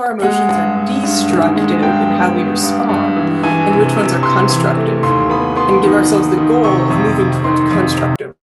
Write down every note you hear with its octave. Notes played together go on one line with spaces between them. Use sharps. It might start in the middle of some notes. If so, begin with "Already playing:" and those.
G#3 F#5
G2
G2
G2
D#3
G#3
G2 G5
B3
B3
G2
G2
E3
E3 G#5
C3
C3
C3 C6
E3
A3
D#2 C6
B3 B5
B3 C6
D#3
D#3
D#3
C3 C#6
F2
C3
D#3 C6
F2
C3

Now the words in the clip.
our emotions are destructive in how we respond and which ones are constructive, and give ourselves the goal of moving towards constructive